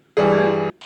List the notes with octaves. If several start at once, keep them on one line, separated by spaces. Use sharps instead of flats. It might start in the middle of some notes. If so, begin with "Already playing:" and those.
G2 E3 G3 G#4